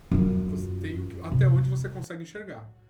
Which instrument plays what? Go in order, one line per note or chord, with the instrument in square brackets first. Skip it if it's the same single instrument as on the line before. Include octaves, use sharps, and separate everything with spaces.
[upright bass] F#2 F4
C3